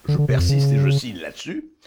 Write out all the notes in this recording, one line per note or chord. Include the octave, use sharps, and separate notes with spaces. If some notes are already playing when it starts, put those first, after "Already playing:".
D3
D3
C3
F2
C#3